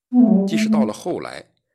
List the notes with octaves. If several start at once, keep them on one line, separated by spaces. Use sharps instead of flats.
B3
A3
F#3
G3
A3
A3